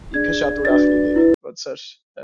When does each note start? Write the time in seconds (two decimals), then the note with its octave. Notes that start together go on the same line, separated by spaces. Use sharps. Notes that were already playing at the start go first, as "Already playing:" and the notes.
0.14 D4 G#4 D5 G#6
0.65 D4 F#4 B4 D5 A6
1.16 E4 B4